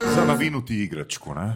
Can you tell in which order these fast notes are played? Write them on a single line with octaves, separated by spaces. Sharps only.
A#3 F#3 F3 D3